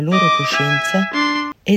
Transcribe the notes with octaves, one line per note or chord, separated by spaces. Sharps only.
D#5 D6
E5 G#5
D4 C6